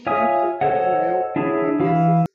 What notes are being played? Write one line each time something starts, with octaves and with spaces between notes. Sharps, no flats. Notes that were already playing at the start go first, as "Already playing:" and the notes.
F4 C#5 E5 G#5 D#6
A4 C5 C#5 D#5 F#5
D4 E4 G#4 C#5
E3 F5 B5